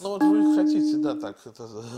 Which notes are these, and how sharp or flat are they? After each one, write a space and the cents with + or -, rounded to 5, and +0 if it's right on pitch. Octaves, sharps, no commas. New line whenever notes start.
D#4 -45